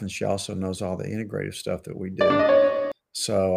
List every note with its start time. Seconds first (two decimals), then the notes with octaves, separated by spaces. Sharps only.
2.21 D5
2.30 D4
2.39 D#5
2.49 C#5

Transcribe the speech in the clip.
and she also knows all the integrative stuff that we do. So